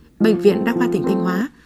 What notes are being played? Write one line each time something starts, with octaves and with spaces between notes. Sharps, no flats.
F3
A3 C4
F3
A3 C4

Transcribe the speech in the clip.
Bệnh viện Đa khoa tỉnh Thanh Hóa